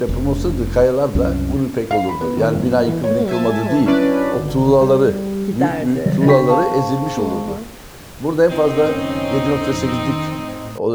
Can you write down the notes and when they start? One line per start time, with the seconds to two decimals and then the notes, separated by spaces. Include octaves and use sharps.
0.09 F1
1.15 C2 F#2 C#4
1.91 F5
2.09 B5
2.21 B3
2.37 D#3
2.55 F#1
2.87 E3
3.03 C#5
3.29 E5 G#5 A5
3.86 F#3 C#4 D4 E4 B4 D5
4.37 G#1 D3
4.81 G3
6.06 C3 D#3 F#3 G3
6.26 C#3 D4 F#4 G5 C#6 B6
6.49 G#4 C5 F5 A5 C#6
8.50 C4 D#4
8.84 F#1 D#2 C#4
9.69 F2 A#2
10.01 D#3
10.38 A2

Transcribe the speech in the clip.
deprem olsaydı kayalar da unipek olurdu. Yani bina yıkıldı yıkılmadı değil. O tuğlaları, Giderdi, büyük büyük tuğlaları ezilmiş olurdu. Burada en fazla 7.8'lik o